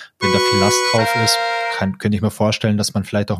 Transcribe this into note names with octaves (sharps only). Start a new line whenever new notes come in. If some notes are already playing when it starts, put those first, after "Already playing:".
F#4 B4 C#6
A#4 C5 F5